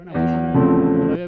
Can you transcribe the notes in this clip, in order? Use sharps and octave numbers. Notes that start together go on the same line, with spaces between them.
E2
C#3 F3 A3 C4